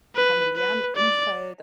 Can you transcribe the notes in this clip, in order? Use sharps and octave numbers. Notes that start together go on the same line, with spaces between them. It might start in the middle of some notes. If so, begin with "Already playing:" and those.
B4
B4
D5